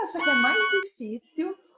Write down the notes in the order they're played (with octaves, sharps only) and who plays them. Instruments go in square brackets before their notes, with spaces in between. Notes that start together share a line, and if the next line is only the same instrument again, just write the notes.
[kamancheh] C#6 F#6